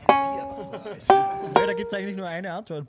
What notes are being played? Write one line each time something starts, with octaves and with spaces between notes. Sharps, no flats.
C#4
G4
A#4